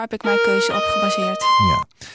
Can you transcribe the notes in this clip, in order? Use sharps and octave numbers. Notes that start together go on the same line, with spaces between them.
A#4
D#5
C6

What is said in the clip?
heb ik mijn keuze op gebaseerd. Ja.